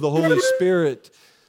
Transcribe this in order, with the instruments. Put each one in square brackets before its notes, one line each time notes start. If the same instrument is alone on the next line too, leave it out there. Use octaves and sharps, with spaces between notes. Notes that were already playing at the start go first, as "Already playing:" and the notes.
[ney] E4
E5
B4
F#4
C5